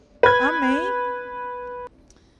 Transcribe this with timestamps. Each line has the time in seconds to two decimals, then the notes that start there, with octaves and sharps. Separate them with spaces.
0.23 B4 G#6